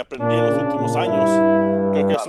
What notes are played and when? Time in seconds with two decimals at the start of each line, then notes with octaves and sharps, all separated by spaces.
0.20 A#2 D4
0.49 C#3
0.79 A#2
1.07 G2 E4